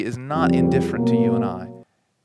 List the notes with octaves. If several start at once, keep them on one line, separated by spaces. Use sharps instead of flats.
F2 C#3 E3 G3
B2 F#3 A#3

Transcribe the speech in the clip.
is not indifferent to you and I.